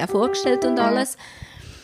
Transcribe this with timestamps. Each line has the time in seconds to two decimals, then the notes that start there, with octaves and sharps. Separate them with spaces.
0.09 G4
0.26 G4
0.44 G4
0.62 E4
0.80 G#3